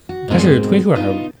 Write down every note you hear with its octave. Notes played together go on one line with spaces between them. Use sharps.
F#4
G#2 B2 D#3 G#3 C4
B3 D4 D#4 F4